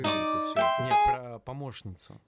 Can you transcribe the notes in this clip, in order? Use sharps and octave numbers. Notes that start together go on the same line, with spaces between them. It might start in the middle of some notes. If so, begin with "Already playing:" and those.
D#4 D5 D6
E5 G5 C6
G#4